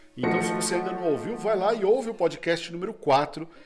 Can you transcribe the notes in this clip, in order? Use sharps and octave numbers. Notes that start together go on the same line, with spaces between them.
D#3 F3 A3 F#4 A#6 C#7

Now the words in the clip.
Então, se você ainda não ouviu, vai lá e ouve o podcast número 4,